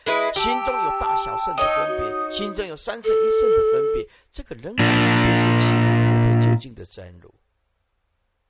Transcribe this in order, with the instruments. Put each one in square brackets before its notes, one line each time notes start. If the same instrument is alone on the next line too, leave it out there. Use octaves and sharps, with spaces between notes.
[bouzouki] G#3 E4 B4 [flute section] D#5
[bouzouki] G4 [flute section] G5 A5 E6
[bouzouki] D#4 C#5 D#5
[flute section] F#4 D#6
[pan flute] A4
[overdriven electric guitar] A#2 D4